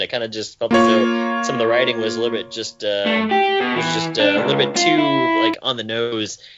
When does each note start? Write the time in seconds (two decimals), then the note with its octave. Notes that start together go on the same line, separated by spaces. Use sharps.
0.71 A#3 F4 C#5
3.06 A3
3.31 G4
3.61 B2
3.76 E3
4.20 D4
4.36 C#2
4.76 F4
4.98 E4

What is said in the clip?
I kind of just felt as though some of the writing was a little bit just uh, was just uh, a little bit too like on the nose.